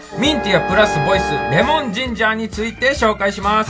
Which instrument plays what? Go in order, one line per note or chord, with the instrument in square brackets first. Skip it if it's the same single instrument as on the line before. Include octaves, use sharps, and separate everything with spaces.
[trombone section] A#2 D3 G3 [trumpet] G#5